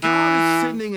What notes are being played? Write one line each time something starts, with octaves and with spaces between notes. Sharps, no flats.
E3